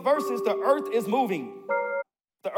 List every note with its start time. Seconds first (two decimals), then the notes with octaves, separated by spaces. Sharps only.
0.16 G4 C#6 D6
1.68 B4 C#5 A#5 D6 F6 C7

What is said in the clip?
verses, the earth is moving, the